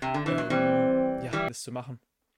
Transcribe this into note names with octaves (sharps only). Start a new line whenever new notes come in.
C3
D3
E3
F#3
E3 G3 C4
E3 G3